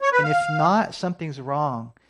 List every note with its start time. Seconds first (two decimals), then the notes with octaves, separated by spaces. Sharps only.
0.01 C#5
0.13 B4
0.24 F5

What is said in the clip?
and if not, something's wrong.